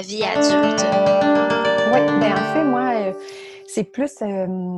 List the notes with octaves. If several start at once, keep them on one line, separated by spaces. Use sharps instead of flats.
A3
D4
D4
A3
G3
G3
G3
D4
A#3
A#3
D5
D5
D3
D4
A3
G4